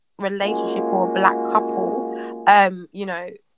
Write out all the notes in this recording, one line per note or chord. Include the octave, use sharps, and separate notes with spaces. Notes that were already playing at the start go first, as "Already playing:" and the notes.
G#3 A#3 C#4 F4 F#4 G#4